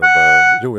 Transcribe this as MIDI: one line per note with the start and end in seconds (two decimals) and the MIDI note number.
0.03 0.57 78